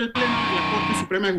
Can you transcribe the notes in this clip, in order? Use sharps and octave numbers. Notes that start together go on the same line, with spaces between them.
F#2 D#3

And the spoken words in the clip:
el Pleno de la Corte Suprema de